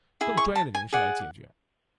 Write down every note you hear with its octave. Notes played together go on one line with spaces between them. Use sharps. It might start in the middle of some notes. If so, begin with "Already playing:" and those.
E4 G#4
C#6
A5
G#5
G#4 D5 F#5